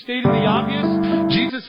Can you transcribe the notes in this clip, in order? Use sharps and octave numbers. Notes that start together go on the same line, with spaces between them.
G2 D3 G3
A3
G3
E4
E4